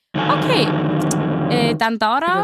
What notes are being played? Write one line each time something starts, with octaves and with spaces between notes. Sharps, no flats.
F2 D3 D#3 F#3 A4 G#5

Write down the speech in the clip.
Okay, äh, dann Ich bin Dara.